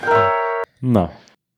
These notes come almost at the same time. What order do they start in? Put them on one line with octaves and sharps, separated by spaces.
G5 A#4 E5 C#5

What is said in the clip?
Na,